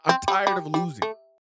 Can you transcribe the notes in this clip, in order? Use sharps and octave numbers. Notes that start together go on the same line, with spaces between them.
C4
G3
G3
G3
A3